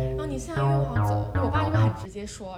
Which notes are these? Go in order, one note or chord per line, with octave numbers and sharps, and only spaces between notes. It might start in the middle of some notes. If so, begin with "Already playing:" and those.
Already playing: C3
C#3
G#2
F#2
G2
A2